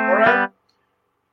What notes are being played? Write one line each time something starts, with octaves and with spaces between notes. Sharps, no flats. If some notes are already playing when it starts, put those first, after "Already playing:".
Already playing: A3 C4
G3 B3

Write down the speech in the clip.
All right.